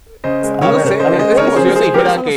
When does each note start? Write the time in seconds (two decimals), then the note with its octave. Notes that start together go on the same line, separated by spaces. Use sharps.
0.24 C#3 C5 D#5
0.43 G#3
0.62 C#3 A#4 C#5
0.81 C#3
0.99 C#3 C5 D#5
1.19 G#3 C5 D#5
1.38 C#3 A#4 C#5
1.56 F3 G#4 C5
1.67 A#4
1.75 G#3 G#4 C5
1.94 F3 G4 A#4